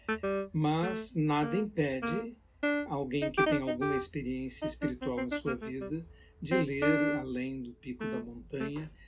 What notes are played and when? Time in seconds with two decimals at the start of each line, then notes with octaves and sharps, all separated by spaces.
0.08 A3
0.23 G3
0.82 A3
1.42 A#3
2.02 A#3
2.63 D4
3.21 D#4
3.37 G4
3.46 D#4
3.52 D4
3.67 D#4
3.81 G4
4.62 D#4
4.82 D4
5.01 C4
5.17 C4
5.31 D4
5.47 A#3
5.61 A3
5.81 G3
6.51 C4
6.82 D4
8.01 A3
8.60 A3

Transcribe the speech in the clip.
Mas nada impede alguém que tem alguma experiência espiritual em sua vida de ler além do pico da montanha